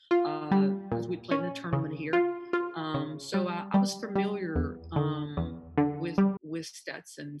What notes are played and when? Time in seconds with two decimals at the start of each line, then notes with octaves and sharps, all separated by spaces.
0.11 F4
0.51 G3
0.91 A#2
1.31 C#4
1.73 C#3
2.13 F4
2.53 F4
2.94 C#3
3.34 G3
3.74 G3
4.16 G3
4.55 E2
4.96 D3
5.37 E2
5.78 D3
6.18 G3